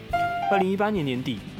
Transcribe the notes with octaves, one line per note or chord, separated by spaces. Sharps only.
F5
G5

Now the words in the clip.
二零一八年年底